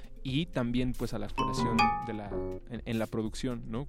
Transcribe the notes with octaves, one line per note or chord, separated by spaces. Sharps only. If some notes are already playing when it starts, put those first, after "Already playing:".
C3 A#5 C6
D#2 B5
G#5 D6 D#6 A6 C#7 D#7
F#2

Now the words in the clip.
Y también pues a la exploración de la, en, en la producción, ¿no?